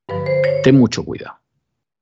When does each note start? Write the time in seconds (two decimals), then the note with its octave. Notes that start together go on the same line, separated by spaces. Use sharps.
0.09 G2 D3 F3 B4
0.26 C5
0.44 C#5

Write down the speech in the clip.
ten mucho cuidado.